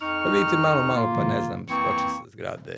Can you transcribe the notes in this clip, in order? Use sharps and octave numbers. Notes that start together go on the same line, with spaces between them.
F2 D#4 C#6 F6
A#3 F4
F2 E3 A#3 C4 E4 C#6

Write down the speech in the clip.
Pa vidite malo, malo, pa ne znam, skoči sa zgrade.